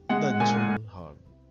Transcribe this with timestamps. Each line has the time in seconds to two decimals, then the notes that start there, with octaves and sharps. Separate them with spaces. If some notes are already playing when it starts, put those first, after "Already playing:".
0.09 G#3 F#5
0.40 A#2 G#5